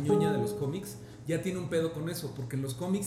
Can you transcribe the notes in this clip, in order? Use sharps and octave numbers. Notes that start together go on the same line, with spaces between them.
G3 G#4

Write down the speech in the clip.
ñoña de los cómics ya tiene un pedo con eso. Porque en los cómics